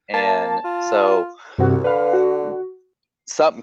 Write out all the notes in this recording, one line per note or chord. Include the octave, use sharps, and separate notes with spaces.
A#3 A5
F4
C2 G2 C3 F#4
D3 B4 F5
F#4